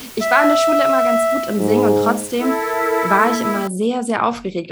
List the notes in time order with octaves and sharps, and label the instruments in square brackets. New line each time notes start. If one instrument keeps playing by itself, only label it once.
[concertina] E5
[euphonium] G#2
[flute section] E4 A4
[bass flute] A#4
A#3
[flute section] E4